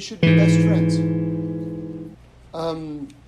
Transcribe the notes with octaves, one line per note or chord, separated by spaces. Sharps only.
G#2 E3